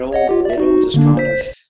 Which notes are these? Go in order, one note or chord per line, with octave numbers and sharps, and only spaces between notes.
C#5 D#5 F#5
F4 G4
D5 E5
D#4 F#4
D3 A#3 D4
C5 B6